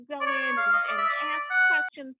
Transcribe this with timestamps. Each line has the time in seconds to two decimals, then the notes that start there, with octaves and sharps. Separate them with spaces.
0.21 D5
0.26 C#5
0.57 F5
0.73 D#5
0.88 D5
0.98 E5
1.09 D5
1.51 F#5